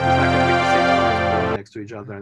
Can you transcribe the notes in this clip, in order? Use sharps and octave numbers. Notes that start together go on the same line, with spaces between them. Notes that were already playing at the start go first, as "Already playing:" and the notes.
Already playing: F2 C3 F3 F5 G5
D5
A2 F3 A3